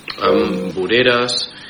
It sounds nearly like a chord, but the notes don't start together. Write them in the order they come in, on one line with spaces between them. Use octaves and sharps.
A#4 C5 F#3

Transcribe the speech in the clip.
amb voreres,